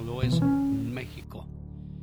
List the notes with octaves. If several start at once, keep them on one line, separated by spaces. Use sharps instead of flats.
B2
E3
C#4